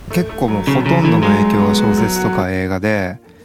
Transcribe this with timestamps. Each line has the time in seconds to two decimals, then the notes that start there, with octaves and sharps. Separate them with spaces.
0.11 A3
0.29 A3
0.48 F#3
0.67 C#3 C#4
0.81 B2
0.85 C#3 F#3
1.04 E3 A3
1.23 F#3 G#3
1.42 F#3
1.60 B3
1.78 F#4
1.97 F#3
2.16 F#4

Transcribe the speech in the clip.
結構もうほとんどの影響が小説とか映画で